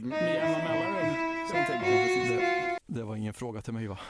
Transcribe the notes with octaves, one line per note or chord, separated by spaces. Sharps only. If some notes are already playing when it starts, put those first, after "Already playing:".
D#4
E4
E4
E4
F4
F#4
F4